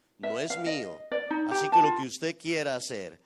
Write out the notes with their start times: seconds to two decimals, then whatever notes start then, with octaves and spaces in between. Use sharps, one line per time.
0.23 E5
0.50 F5
0.66 D#5
1.12 D5
1.30 D#4
1.51 G4
1.72 A5
1.83 F4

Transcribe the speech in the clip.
no es mío. Así que lo que usted quiera hacer.